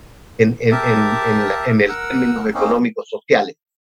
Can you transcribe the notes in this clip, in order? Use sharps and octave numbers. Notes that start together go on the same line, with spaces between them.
G4 A#4 E5 A5
A#4 F#5 E6
A#3 C4 C#4 D#4